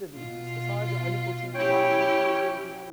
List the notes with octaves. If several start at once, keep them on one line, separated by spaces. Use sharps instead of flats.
B2 F4
C#4 E4 G4 C#5 G5